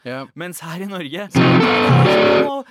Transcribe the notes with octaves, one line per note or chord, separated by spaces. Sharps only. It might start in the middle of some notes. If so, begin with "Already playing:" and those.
C3 F3 F#3 D#4
B3 A4
C3 E3
F#4 A4 C#5 D5